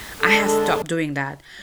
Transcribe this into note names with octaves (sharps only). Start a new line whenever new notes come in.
D3 G#3 D4 A4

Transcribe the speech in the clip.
I have stopped doing that.